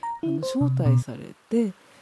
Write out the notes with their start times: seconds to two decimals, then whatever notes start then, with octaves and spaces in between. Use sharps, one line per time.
0.03 A#5
0.23 E4
0.43 C5
0.61 C3
0.85 B2